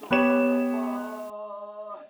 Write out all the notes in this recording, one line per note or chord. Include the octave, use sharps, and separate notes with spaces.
B3 G4 C#5 E7